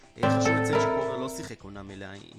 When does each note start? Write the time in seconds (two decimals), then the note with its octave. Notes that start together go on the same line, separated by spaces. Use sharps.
0.23 A2 C4 D5 E5
0.45 A4
0.73 E4 A#4